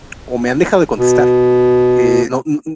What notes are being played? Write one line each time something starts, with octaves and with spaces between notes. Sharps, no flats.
B2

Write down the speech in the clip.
o me han dejado de contestar. Eh, no,